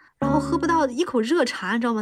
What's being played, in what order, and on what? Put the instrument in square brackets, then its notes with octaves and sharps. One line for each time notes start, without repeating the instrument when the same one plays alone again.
[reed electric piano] D2 C#4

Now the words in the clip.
然后喝不到一口热茶，你知道吗？